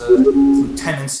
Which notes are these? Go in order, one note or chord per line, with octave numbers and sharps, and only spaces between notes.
F#4
C4
G#4
C#4